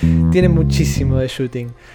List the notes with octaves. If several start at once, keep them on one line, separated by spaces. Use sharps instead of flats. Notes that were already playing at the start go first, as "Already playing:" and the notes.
E2
C#2
F1